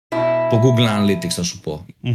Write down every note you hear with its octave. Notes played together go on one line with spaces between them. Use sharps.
B2 E4